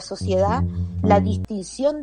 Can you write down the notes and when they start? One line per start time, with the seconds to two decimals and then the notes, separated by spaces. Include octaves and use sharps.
0.21 F#2
0.48 F2
1.04 F#2